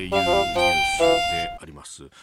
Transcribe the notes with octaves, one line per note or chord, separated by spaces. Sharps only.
G3 F5
F3
G3
F3 G5
E3 F5